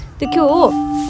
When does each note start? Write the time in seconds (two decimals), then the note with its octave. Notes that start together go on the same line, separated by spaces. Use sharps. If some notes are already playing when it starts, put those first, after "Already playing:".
0.25 D4 F#5
0.49 F#5
0.60 D4
0.71 G5